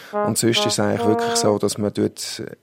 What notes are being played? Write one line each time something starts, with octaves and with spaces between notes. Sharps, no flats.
G#3
G#3
A#3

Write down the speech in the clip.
Und sonst ist es eigentlich wirklich so, dass man dort